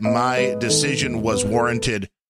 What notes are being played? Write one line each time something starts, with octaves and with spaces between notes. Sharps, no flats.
B3 D#5
G#3 B4
D#3 A4
E1
B3 B4
A4